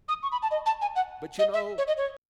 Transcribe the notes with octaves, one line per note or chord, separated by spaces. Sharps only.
D#6
C#6
B5
A5
D#5
A5
G#5
F#5
D#5
E5
C#5
D#5
C#5